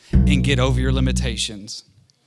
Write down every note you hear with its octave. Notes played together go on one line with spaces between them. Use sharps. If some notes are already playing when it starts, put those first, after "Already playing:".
B1 F#3